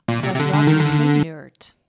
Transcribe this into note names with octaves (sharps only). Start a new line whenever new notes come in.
A#2
C3
C3
D3
D3
D#3
D3